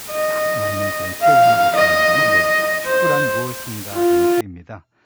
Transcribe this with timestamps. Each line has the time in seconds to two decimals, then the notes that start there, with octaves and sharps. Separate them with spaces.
0.11 D#5
1.21 F5
1.75 D#5
2.86 C5
3.94 F4